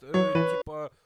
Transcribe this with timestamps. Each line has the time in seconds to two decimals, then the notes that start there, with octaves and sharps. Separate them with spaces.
0.14 F#3 C#5
0.35 E3 B4